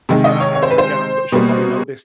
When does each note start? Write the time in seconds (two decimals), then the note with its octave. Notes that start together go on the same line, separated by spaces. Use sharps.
0.09 C3 D#3 G#3
0.24 D#5
0.40 C#5
0.55 C#5
0.63 C5
0.71 B4
0.78 C5
1.32 B2 G3 A#3